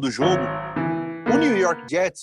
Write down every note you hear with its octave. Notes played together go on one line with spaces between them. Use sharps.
G#1 F#3
E3
A#3 B3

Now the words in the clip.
do jogo, o New York Jets